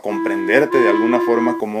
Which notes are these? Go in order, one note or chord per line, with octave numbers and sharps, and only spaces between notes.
E4
F4
E4
F4
E4